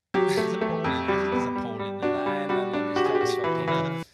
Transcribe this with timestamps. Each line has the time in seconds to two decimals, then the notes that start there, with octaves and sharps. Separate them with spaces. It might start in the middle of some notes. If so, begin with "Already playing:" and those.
0.14 F#3 G4
0.37 A3
0.61 A3
0.84 F2
1.08 G3 G4
1.32 B3
1.56 G3
1.79 G3
2.02 D4 F#4
2.26 G3
2.49 G3 F#4
2.73 D4
2.96 F#4 G4
3.06 G#4
3.15 G4
3.21 F#4
3.44 E3
3.68 E3